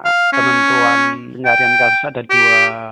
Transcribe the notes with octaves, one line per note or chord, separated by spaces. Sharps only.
F5
C#4
G5
G4